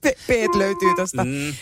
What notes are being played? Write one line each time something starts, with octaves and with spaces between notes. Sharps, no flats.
F#4
F4
F4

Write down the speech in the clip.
Peet löytyy tuosta mm.